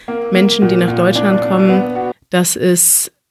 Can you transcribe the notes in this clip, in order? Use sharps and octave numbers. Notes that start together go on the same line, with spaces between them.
A#3
A#3
A#2
A#2
D4
D4
B3
F#4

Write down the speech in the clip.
Menschen, die nach Deutschland kommen, dass es